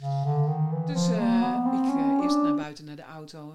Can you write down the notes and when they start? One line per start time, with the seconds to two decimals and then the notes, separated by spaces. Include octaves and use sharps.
0.01 C#3
0.25 D3
0.48 D#3
0.72 E3
0.95 F3
1.19 A#3
1.42 B3
1.66 C4
1.89 C#4
2.20 D4